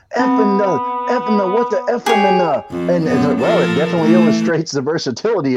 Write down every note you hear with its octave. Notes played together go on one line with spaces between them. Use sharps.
B3 C4
G4 G#4 C#5
F2
F#2 B3
F3 A4 A#4
E3 A3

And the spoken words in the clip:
effing the effing the what the effing and uh and, and well it definitely illustrates the versatility